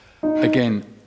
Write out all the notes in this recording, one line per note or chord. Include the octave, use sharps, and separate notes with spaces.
D#4